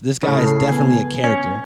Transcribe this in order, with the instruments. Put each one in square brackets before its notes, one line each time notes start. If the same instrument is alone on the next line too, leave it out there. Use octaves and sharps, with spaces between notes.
[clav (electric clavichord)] A2 C#3 [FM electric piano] C#5
[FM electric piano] A4 C7
B3 G#5
[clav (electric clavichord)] C#4